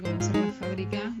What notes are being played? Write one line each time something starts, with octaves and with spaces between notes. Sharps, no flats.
G#2 C5
G#2 F4
G#3 D#4
C4
G#2 C5
G#2
G#3 C5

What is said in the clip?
conocer la fábrica